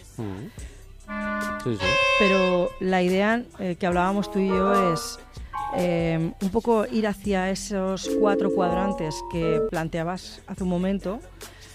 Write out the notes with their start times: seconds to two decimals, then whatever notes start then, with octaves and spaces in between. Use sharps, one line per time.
1.08 G#3 D4
1.80 C5 C#5
3.87 E4
4.22 G#3
4.47 A4 A#4 D5
4.65 A#3 B3 D5 F5
5.53 G#5 A5 C6 C#6 G6
5.73 C#5 F5 G5
7.15 G3
8.03 C#4 D#4 E4 A4 B4 C5
8.58 A#3 B4 C#5 D5 G#5 C#6
8.99 F4 A#5 B5
9.42 A3 A#3 A4 D5 D#5 E6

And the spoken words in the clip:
Mm. Sí, sí. pero la idea eh, que hablábamos tú y yo es eh, un poco ir hacia esos cuatro cuadrantes que planteabas hace un momento